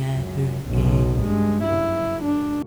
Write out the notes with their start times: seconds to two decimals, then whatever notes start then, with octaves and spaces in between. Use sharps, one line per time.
0.14 F#2
0.67 B1 F#2
1.19 G2 G#3
1.64 E4
2.24 D4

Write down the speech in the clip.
at her gate.